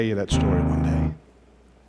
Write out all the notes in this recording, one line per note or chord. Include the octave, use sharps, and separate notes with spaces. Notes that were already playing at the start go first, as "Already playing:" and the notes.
D#2 C3